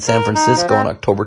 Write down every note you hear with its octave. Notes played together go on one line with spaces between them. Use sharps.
A#4
D#4
F3
C4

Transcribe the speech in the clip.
San Francisco on October